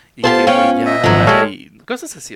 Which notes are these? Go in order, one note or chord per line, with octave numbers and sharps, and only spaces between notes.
B3 F4 G4 G#4 C5 A5 C6
C#4 F4 C#5 F5 G5
D#5 E5
G#1 D3 F3 F#3
G#3 G4 A4 C#5 F6